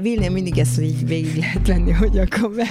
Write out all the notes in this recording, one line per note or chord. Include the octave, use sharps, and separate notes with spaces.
C#3
B2
F#1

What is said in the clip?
Vilnél mindig ezt így végig lehet venni, hogy akkor